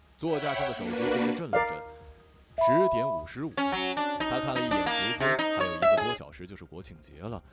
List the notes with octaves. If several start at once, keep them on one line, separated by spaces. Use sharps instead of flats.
C#5 E5 F#5 G5 B5
A#3 D4 F#4 B4
A#4 D5 F5
E5 B5
C#4
F#3
D4
D#4
D#4
D4
A#3
C3
D#4
C#5
E5
G#4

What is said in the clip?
座驾上的手机跟着震了震，十点五十五。他看了一眼时间，还有一个多小时就是国庆节了。